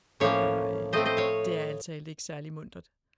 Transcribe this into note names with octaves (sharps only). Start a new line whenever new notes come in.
A2 F3 A#3 C#4 C#5 F5
A2 A3 C4 C5 D#5
C5 D#5
C#5 F5